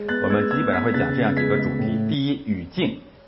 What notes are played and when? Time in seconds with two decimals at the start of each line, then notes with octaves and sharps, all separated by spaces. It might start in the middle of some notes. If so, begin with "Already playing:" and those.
Already playing: G#3
0.09 B3 F#6 A6
0.30 G#3 E6 G#6
0.51 G#3 E6 G#6
0.73 B3 G#6 B6
0.94 C#3 F#6 A6
1.16 B3
1.36 G#3 G#6 B6
1.59 G#3
1.79 A2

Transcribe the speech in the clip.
我们基本上会讲这样几个主题：第一，语境；